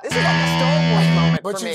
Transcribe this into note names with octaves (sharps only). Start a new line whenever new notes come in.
E2